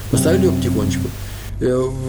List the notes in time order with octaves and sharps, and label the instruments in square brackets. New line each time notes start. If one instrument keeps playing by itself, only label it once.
[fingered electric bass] F#2 C3